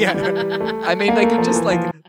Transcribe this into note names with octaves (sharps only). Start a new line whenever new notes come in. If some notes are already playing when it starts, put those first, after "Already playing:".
Already playing: E3
G3
A3
A#3
A3
F3
E3
F3